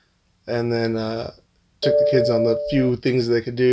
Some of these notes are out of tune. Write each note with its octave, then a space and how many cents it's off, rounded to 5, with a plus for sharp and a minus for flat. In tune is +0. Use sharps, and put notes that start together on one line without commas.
A4 +0 D5 +0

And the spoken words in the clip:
and then uh, took the kids on the few things they could do.